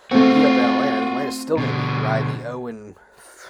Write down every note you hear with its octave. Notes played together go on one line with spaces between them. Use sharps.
A3 C4 F4 F#4
B2 D3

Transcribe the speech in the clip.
beat up Atlanta. Atlanta's still going to be riding the 0 and